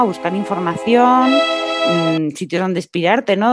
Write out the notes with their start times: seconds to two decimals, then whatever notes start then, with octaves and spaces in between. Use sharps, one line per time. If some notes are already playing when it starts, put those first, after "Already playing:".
Already playing: C4 E4 G#4
1.23 E5
1.66 E5